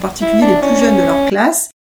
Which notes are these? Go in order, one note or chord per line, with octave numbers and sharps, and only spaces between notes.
E4
D4
C#4
C#4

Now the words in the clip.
particulier les plus jeunes de leur classe,